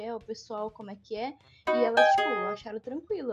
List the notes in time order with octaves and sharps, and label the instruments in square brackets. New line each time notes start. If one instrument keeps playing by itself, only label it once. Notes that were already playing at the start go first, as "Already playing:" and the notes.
[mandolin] D#4 F#4 B5
D#5 G5 G#5
G#4 D#5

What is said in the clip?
é, o pessoal, como é que é. E elas, tipo, acharam tranquilo.